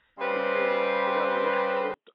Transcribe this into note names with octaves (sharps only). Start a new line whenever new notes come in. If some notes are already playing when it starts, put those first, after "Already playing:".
C#3 G3 C4 B4 C6